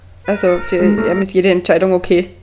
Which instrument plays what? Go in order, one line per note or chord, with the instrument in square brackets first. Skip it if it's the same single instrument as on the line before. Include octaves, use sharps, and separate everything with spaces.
[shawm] B4
A#4
A4
A#4
[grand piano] G#3
[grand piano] A3 [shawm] A#4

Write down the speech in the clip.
also für ihn ist jede Entscheidung okay.